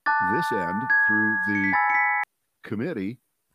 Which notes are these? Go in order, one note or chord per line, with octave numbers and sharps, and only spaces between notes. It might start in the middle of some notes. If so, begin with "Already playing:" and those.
A5 D6 F#6 A6
G#6
C#7
B6
G#5 B5 E6 A6
C#7
B6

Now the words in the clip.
this end through the committee